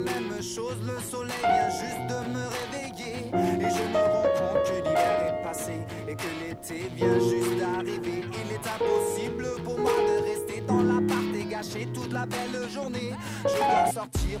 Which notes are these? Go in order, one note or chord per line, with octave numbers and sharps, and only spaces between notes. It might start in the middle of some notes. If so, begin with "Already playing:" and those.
Already playing: A#2 F#3
F5
F#5
F#2 F3 F5
F5
D#5
C#5
C#5
D#5
F5
D#5
A#2 F#3 A#4
A#4
G#4
G#4
A#4
G#4
G#2 F3
C#5
G#5
F#5
F5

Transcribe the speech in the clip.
même chose. Le soleil vient juste de me réveiller. Et je me rends compte que l'hiver est passé et que l'été vient juste d'arriver. Il est impossible pour moi de rester dans l'appart et gâcher toute la belle journée. Je dois sortir